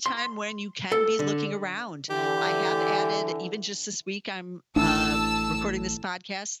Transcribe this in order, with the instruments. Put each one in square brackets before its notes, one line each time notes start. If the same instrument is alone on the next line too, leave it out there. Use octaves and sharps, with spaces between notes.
[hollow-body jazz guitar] C6
A4
D3
[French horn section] D3 E3 [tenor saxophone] G4
[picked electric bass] A1 A2 [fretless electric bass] D4 [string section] A5 E6